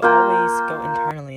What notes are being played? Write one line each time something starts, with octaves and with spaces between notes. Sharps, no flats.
A#3 F4 G5 A#5